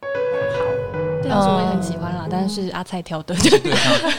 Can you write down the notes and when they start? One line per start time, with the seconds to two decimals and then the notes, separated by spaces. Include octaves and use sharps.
0.03 C#5
0.14 C#3 B4
0.34 C#5
0.41 F#1
0.54 B4
0.67 F#1
0.94 D#3 B4
1.20 F#1
1.48 F#1
1.74 E3
2.00 G#1
2.27 G#3